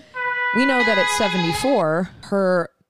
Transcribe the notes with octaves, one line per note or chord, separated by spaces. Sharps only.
B4
G#4